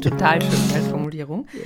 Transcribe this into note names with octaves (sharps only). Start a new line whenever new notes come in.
C#3 F#3 G#3